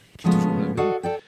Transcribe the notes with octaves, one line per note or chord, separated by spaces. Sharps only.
C#3 F3 G#3 A3 B3 C#4
F#4 A4 D5 D#5 F5 F#5
A4 D5 G5